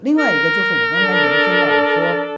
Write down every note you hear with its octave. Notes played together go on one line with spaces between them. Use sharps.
A#4
D4 A4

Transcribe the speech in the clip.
另外一个就是我刚才延伸到我说